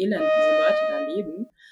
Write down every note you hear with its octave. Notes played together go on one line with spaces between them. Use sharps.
D#5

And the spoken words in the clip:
elend diese Leute da leben,